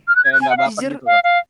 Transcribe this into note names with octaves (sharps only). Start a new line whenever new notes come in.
F6
F#6
G#6
F#6
G#5
F#5
F5
F5
F5